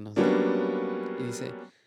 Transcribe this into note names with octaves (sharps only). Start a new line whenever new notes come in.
F#3 G3 A#3 B3 C#4 D4